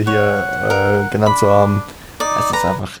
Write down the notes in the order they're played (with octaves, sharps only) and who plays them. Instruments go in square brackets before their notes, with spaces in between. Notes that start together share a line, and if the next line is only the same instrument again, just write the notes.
[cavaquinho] C#5 [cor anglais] F#5
[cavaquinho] A#4
[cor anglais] D4 [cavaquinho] B5
[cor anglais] D#4 [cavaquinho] D5
[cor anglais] B4 [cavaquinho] A#5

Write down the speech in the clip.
hier äh, genannt zu haben. Es ist einfach,